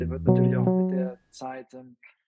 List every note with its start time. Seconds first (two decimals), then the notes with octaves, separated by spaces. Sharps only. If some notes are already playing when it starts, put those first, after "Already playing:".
Already playing: E2
0.27 B2 F#3
0.67 F#3